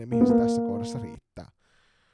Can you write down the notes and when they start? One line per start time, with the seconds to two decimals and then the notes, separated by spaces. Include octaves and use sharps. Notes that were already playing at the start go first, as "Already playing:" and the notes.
0.12 A#3
0.21 B3
0.30 A#3